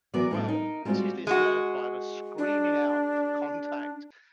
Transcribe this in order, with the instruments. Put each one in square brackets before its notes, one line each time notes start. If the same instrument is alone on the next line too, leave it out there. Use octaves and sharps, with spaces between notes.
[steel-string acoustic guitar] E3 F#3 B3 F#4 A#4 D5
A2 G3 D4
D#4 A#4
G3 G#3 B3 C4 F4 F#4
[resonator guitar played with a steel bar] G#3 F#4
[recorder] D4